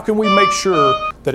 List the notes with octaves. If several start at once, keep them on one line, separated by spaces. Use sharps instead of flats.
D5
D#5